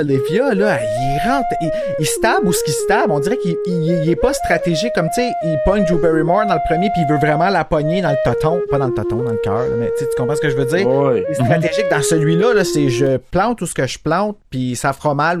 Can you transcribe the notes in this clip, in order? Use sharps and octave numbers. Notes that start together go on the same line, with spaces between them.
G#4
A#4
A#4
A#4
C#5
D#5
F5
D#5
C#5
A#4
F4
G#4
A#4
G#4
A#4
C#5
A#4
A#4
C#5
F5
D#5
C#5
D#5
D#5
F5
D#5
D#5
G#4
F4
F5
D#5
D#5
A#4
G#4
G#4
F4
F4
A#4
C#5
F5
D#5
D#5
C#5
G#4
F4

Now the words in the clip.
Olivia, là, il rentre, il, il stab ou ce qu'il stab. On dirait qu'il il, il est pas stratégique. Comme, tu sais, il pogne Drew Barrymore dans le premier, puis il veut vraiment la pogner dans le toton. Pas dans le toton, dans le cœur, là, mais tu comprends ce que je veux dire? Ouais. C'est stratégique. Dans celui-là, là, c'est je plante où ce que je plante, puis ça fera mal